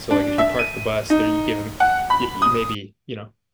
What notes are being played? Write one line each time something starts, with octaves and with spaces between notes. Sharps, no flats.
D4
E5
D#7
D#4
F#5
B5
D#6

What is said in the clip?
So like if you park the bus there, you give him you, you maybe, you know,